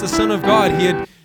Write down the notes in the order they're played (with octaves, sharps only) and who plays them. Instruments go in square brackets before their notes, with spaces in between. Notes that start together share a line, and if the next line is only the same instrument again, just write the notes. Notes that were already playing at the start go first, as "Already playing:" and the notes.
Already playing: [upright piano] E2 C3 E3 G3
[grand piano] E4
[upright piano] E2 C3 E3 G3 [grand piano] G4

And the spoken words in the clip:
the Son of God. He had